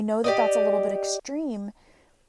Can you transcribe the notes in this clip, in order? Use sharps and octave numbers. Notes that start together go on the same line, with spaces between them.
G4 D5 D#5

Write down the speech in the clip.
know that that's a little bit extreme,